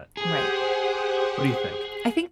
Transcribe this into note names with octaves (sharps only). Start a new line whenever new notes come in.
G4 G#4 C5 F#5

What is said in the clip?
it. Right. What do you think? I think